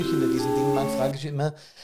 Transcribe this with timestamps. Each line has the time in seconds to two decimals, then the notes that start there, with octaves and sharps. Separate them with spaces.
0.01 C4 E4 F#4 G4
0.37 D4 G#4 G5 A5
0.74 A3 C#4 C#5